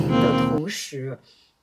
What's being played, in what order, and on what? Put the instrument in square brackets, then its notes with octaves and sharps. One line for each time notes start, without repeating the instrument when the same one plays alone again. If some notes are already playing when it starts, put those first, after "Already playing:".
Already playing: [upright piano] E1 D#2 C#3 F3 G#3
[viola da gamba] A#3 C4